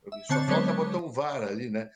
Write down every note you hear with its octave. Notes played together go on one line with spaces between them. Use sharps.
E5
D3 C4 C#5 A5 F#6 C#7
D3 F#3 G#3 B3 C5 C#5